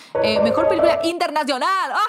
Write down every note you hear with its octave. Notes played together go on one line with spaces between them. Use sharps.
B4 C#5
C5 D5
C#5 D#5
D5 E5